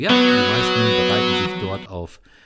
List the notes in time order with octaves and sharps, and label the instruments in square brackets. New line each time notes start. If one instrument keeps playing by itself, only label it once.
[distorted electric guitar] F#3 [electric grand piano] B3